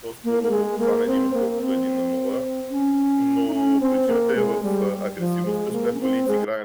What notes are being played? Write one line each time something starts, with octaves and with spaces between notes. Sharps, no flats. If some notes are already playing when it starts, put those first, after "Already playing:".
A#3
A#3
G#3
A#3
C4
A#3
C4
C#4
D#4
C#4
C4
A#3
G#3
G3
F3
G#3
A#3
C#4
C4
G#3